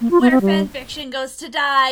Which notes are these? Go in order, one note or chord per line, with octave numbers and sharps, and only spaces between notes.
A#3
F4
B3
C4
G3